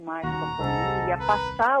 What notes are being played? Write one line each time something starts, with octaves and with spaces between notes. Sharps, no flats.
D#1 D#2 F#4 A#5
D#1 C2 G#2 A4
A#4 B4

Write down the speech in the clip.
mais com a família, passar